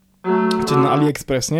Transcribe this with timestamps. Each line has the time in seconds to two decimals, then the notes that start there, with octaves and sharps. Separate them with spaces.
0.24 F#3 A3
0.67 D3 F#4